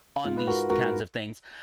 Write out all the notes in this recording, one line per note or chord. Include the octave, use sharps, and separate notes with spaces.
G#2 F4
B4
F#4 A#4
G#2 F#4 A#4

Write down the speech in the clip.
on these kinds of things.